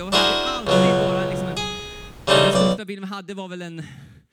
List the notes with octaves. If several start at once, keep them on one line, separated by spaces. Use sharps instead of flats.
D4 E4 F#4 G#4 A#4 C5
C#2 B2 F#3
G#4
C#3 G3 A3 C4 D4 D#4
B1 D5